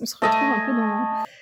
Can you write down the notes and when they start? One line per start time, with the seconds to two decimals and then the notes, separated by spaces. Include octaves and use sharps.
0.22 A3 D#5 G#5